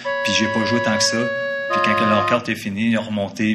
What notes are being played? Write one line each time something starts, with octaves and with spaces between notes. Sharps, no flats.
C#5 B5
F4 D#5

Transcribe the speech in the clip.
Puis j'ai pas joué tant que ça. Puis quand leur carte est finie, ils ont remonté.